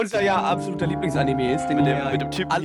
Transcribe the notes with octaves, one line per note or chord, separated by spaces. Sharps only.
G3 F5
D3
D2
F5
E5
D2 F5
C4
D2
D2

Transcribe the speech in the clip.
uns ja, ja absoluter Lieblingsanime ist. Den mit wir dem, mit dem Typen alle-